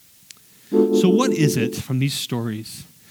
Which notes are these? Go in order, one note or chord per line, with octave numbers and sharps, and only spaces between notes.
G#3 B3 D4 F4 F#4 A4